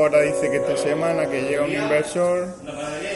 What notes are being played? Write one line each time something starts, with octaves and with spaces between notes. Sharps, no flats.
C#4 F#4 B4 C#5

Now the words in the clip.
Ahora dice que esta semana que llega un inversor.